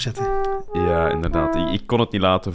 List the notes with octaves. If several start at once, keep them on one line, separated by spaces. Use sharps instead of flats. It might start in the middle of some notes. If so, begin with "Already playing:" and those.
G4
G#4
E4